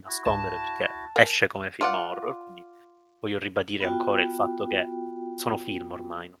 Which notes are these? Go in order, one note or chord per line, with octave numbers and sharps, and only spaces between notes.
E4 F#4
C#2 G#2 A5
A#4 G#5
F4 D5 F#5
B3 F4 F#4 G5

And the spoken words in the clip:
nascondere perché esce come film horror, quindi voglio ribadire ancora il fatto che sono film ormai, non